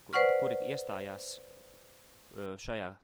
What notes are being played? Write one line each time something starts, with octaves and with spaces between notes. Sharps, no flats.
B4 C5 D5 F#5 C#6 F6